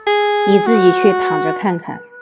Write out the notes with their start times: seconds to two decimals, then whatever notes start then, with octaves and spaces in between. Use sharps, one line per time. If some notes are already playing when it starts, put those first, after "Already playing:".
0.07 G#4
0.66 F#4